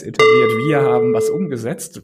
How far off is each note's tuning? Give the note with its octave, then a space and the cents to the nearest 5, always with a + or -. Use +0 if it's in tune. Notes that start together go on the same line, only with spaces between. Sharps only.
A4 -5